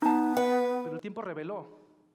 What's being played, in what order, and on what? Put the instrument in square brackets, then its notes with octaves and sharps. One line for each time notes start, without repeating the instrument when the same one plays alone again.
[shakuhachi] B3 [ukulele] D#4 A5
[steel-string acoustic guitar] B4 [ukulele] F#5